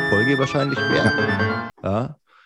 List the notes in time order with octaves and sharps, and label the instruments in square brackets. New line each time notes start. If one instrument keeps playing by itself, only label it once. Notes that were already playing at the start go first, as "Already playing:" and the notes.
Already playing: [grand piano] C#3 E3 [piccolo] A6
[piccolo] C#6
D6
E6
F6
[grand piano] A2 C#3 [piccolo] G6
[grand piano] A#2 D3
A#2 D3
A2 C#3
[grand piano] G2 [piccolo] A6
[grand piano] A2 [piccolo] G6
[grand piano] A#2 [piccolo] F6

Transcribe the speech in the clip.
Folge wahrscheinlich wert. Ja.